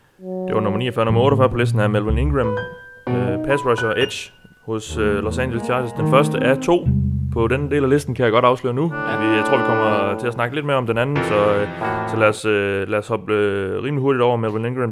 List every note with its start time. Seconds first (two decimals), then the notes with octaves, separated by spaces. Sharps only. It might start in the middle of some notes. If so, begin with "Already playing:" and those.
0.22 F#3
1.09 A2 F#3
1.30 A2 C#3
1.51 A#2
2.09 C#2
2.44 B4
2.57 G6
3.07 B2
3.27 D#4
3.50 B5
3.78 F#6
4.01 F7
4.87 D#2 A3
5.21 E2
5.54 G#3 A#3
5.96 D#3 A3
6.30 C4
6.86 E2 C3 G3 G#3
8.91 A2 D4
11.16 F2 C3 E3 F3 F4 A4 A#4
11.81 A2 A#3 F#4